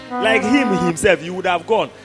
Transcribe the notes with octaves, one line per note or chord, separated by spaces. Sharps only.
B3
C4
B3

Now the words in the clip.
like him himself, you would have gone.